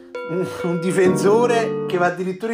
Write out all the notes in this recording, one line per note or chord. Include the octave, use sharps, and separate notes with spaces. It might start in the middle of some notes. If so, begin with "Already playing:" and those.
Already playing: C4 F4
B4
B4
D3 G3 A#3 D#4 F#4
A4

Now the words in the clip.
un, un difensore che va addirittura